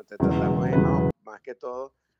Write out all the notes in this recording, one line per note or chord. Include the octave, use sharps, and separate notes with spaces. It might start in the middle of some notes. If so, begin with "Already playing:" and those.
E1 E2 C#3 F#3
E1 E2 C#3 F#3 B4